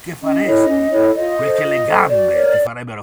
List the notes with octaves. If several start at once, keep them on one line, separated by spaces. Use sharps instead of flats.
C#4 D#5
E4 A4 C#5
C#4
E4 A4 C#5
F4 D#5
A4 C5
F4
A4 C5
F#4 D5
A#4 C#5